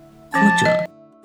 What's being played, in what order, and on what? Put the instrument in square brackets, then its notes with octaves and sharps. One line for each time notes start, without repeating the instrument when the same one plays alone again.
[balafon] F3 C#4 [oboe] A5
[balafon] D#5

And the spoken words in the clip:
或者